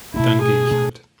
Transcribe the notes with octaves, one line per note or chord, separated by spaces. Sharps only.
B2 A3 D4 E4
G#4
B2 A3 D4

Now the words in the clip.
dann gehe ich halt.